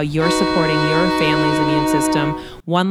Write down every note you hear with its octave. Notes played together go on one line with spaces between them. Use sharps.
D#4 F#4 B4